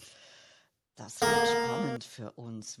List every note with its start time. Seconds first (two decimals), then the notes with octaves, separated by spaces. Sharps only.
1.22 A#3